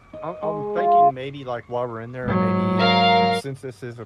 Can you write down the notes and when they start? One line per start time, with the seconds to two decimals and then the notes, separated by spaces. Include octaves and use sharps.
0.13 D#5
0.43 G#3
0.77 F4
2.24 G#2 F#3
2.78 A#4 F5